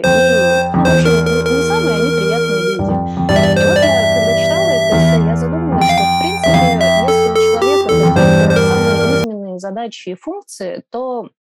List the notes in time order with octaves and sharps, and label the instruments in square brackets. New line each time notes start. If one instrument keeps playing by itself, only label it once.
[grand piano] F2 [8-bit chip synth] C5
[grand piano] F2
[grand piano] E2 [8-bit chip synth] C5
[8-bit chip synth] A#4
A#4
A#4
[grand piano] G2
F2
F2
[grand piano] E2 G2 [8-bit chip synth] D5
[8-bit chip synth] E5
D5
C5
D5
E5
[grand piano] E2
F2
[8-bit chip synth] G5
F5
G5
[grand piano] E2 [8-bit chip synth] E5
[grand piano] F2 [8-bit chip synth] F5
[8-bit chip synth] E5
A4
A4
G4
[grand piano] E2 [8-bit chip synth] A4
[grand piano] F2
[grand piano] E2 G2 [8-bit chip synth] C5
[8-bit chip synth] C5
A#4